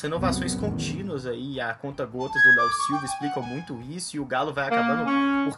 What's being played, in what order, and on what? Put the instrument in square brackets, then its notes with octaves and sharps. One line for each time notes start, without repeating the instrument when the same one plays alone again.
[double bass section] C2 F#2 C3 B3
A1 E2 D#3
[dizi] A5
G#6
D6
C#6
G5
G#5
F#5
G#5
[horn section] A#3
C#4